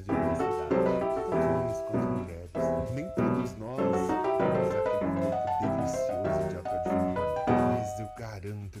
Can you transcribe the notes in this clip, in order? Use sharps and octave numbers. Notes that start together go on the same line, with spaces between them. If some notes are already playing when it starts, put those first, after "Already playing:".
E2 C3 E3 E4 G4
F#4 A4
C2 C3 F#3 A4 C5
B4 D#5
E4 G4
F#4 A4
E2 C3 E3 E4 G4
C2 B2 F#3
E2 C3 E3 C5 E5
C2 B2 F#3
F#2 F#3 A4 C5
F#4 A4
D#4 F#4
E4 G4
C2 C3 D#3 F#3 B4 D#5
A4 C5
A4 C5
B4 D#5
F#2 E3
C5 E5
D#5 F#5
F#5 A5
C2 C3 E3 E5 G5
D#5 F#5
C5 E5
D#5 F#5
D#2 D#3 F#3 E5 G5
D#5 F#5
F#2 F#3 D#5 F#5
B4 D#5
G5
E2 B2 F#3 D#5 F#5